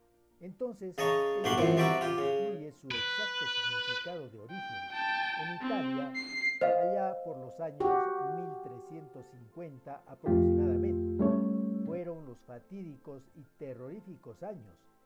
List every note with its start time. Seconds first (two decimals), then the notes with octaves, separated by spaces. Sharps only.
0.98 C#3 D#5 A5 A#5 C#6
1.44 B1 G2 D4 F#4 B5 C6
1.58 F#2 E3 F3 C4
1.77 G3 C4 F#4 D5 E5 A#5
2.01 F4 G4
2.18 C#3
2.91 B4
4.51 G5
4.93 G5 A5
5.61 C4
6.16 C7
6.61 C5 D#5 F5
7.80 F#4 G4
10.26 F2 A3 F4 G4
11.19 G3 A3 C#4 C#5